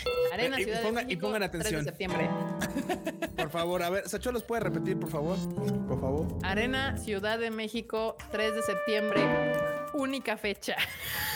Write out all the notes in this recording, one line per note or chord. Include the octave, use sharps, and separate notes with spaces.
B4
E3 F#3 G3 A3 D#4
D3 E3 A3
F3
C3 G3 G#3
D#1 A1 F2 C#3
D1 G#3
E2 A2
D5
D#3 B3 D4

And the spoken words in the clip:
Arena Eh, y Ciudad ponga- de y México, pongan 3 de atención. septiembre. Por favor, a ver, Sacho, ¿los puede repetir, por favor? Por favor. Arena Ciudad de México, 3 de septiembre. Única fecha.